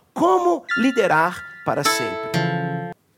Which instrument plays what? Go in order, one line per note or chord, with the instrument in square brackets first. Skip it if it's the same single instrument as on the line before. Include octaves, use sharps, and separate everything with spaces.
[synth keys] F6 A6 B6
[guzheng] E4 A4
[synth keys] C#3 E3 [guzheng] F3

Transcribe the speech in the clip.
Como liderar para sempre?